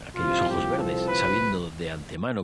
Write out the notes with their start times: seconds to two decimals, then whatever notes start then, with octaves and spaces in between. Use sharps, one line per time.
0.16 C2 C3 F3 C4 F4
0.47 G4
0.78 A4
1.07 B4